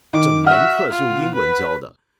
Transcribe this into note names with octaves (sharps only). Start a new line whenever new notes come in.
D#3 D6
F#4 E5 F#5 F6
F4
B4